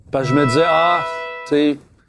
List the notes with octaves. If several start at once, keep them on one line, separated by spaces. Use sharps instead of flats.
B4 E5